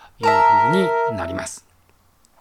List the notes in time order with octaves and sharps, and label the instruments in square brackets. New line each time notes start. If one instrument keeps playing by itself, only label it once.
[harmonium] A#4 [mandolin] E5 A5 A#5